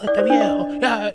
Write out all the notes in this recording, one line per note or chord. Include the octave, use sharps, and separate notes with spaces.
D5
C5
D4
D#5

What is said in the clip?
de este viejo. ya".